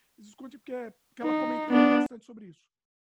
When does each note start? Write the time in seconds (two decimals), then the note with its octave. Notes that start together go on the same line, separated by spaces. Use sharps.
1.24 D#4
1.69 B3 D4